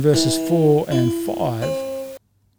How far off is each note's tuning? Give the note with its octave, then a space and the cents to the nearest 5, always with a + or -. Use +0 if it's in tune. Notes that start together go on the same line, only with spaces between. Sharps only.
E3 -30
E4 +30
C4 +40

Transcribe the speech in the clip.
verses 4 and 5